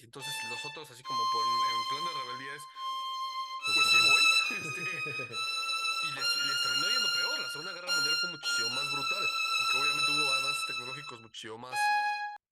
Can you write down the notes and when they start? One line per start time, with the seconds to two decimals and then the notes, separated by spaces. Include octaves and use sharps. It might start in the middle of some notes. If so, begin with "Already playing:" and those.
0.21 A5
1.06 C6
2.77 C6
3.62 E6
4.47 D#6
5.32 E6
6.18 F6
7.88 F6
8.44 F6
8.73 E6
11.72 G#5